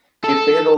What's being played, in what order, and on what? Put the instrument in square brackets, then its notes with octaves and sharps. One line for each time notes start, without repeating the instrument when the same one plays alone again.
[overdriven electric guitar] A4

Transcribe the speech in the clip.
¿qué pedo?